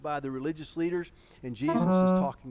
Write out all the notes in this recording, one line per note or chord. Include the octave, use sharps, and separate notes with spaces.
E4
A#3
F3
F#3